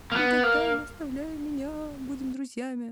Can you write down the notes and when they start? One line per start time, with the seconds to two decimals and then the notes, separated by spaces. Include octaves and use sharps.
0.12 A#3
0.16 B3
0.43 A#3